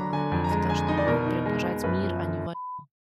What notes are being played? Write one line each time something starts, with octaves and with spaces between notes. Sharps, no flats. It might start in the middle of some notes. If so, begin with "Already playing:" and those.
Already playing: D3 F#3 D4 A#5 B5
D3 G#5
F2 G#5
A#5
G#3
D3 G#5
D#4 D#5
D5
B2 A#4
D#4
G#3
B2
F#2 B4
F3
D3